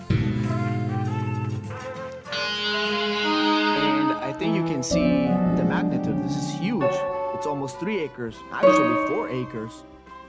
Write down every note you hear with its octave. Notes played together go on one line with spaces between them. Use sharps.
G#2 B2 D3
G#3
D#4
E3
F3 B3 C#4 C5 D5 E5
F#3 D#5 F#5
F3 G#3 D4
D4
D3 C#4
F#4 C#5 A5
D#4 C#5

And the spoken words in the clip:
And I think you can see the magnitude. This is huge. It's almost three acres, actually four acres.